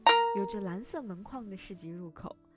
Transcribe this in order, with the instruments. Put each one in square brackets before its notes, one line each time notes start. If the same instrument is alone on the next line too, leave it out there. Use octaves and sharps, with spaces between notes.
[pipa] A#4 A#5